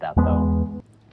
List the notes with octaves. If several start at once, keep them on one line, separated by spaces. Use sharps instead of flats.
E2 G#3 B3